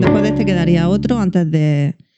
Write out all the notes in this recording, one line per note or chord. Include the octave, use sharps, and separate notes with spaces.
C#2 F#3 G#3 D4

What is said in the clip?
después de este, quedaría otro antes de,